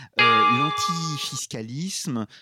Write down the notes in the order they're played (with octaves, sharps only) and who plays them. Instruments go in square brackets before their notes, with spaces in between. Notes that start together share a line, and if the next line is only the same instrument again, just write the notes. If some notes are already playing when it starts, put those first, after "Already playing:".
[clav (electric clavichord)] G#4 A#4 [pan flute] D6